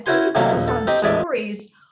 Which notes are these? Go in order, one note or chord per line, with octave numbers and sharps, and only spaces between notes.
C#4 E4 F#4 C5 G#5 C6
C3 D#3 F#3 A3 A#3 C#4
A#1 D#2
A4
C4 D#4 G4 D#5
A1 E2 G#3 G#4 D5 E5